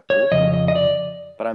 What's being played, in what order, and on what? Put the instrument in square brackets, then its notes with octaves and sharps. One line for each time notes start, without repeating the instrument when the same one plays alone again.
[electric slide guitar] C#5
F2 C#3 D#5
D#5
D#5
D5